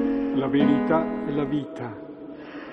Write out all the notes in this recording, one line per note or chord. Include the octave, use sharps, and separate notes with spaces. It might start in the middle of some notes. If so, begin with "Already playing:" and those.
Already playing: A#3 C#4
G#3 B3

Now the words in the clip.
la verità e la vita.